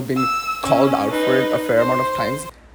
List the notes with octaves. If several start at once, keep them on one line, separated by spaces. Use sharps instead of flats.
E6
C#4
D#4 B4
C5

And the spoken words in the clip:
been called out for it a fair amount of times.